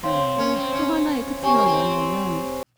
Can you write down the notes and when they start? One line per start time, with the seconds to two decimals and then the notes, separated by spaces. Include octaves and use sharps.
0.03 C4 C#5 F5 C6
0.38 C#4
0.55 C4
0.73 C#4
1.42 C4 G4 C#5 G#5 C#6
1.54 A#3
1.66 C4